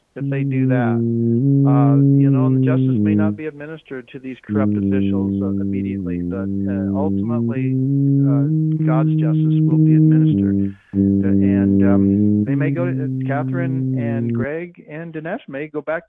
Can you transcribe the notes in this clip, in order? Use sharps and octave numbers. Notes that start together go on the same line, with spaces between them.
C#3
C3
A#2
C#3
C3
G#2
G#2
G2
F2
G2
A#2
C3
C#3
D#3
D#3
D#3
G2
G2
G2
G#2
C#3
C3
A#2